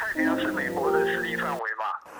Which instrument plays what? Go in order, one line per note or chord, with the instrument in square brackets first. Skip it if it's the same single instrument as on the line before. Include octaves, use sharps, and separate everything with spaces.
[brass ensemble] A2 F3 C4 D#4
G2 F3
A#2 F3 G4 A#4
A#2 F3